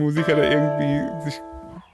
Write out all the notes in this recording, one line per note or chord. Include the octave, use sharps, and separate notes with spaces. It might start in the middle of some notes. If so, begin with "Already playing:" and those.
E4 A4 C5 D5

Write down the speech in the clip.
Musiker, der irgendwie sich